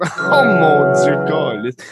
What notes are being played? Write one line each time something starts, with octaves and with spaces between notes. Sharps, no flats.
C#3 E3 F#3 F6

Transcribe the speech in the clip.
Oh mon Dieu, câlisse.